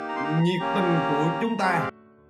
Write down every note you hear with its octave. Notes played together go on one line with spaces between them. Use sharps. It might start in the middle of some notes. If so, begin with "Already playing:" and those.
Already playing: A#3 D#4 G4
A#5
C6
A#5
A#3 C#4 G4
G#3 C4 G4 F5